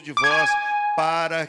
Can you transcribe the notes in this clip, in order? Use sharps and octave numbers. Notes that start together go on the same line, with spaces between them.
D6
G#6
G#5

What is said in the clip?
de vós, para